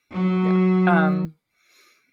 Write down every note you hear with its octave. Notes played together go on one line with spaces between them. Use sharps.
F#3